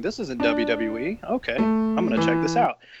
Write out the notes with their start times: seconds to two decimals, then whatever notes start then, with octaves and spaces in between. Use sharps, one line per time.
0.40 D4
1.58 A3
2.17 E3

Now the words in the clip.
This isn't WWE. Okay, I'm gonna check this out.